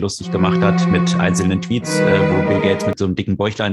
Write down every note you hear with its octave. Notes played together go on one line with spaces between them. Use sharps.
F3 F#4
D#3 G3 B4
G#3 A#4 D#5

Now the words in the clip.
lustig gemacht hat mit einzelnen Tweets, äh, wo Bill Gates mit so einem dicken Bäuchlein